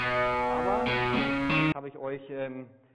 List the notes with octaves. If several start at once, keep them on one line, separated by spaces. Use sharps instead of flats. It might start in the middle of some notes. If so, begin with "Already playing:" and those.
Already playing: B2
B2
B2
C#3
D#3